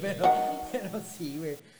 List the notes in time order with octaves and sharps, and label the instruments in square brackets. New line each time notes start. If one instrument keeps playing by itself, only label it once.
[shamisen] D#3 F#3 F#5